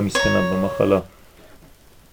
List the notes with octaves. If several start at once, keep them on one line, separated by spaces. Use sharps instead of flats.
C#5 A#5